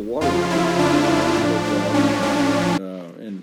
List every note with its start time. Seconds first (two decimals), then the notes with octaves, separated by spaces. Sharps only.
0.21 F2 C#3 F3 F4
0.50 E4
0.79 D4
1.37 A2 F3
1.65 D4
1.94 C#4
2.23 D4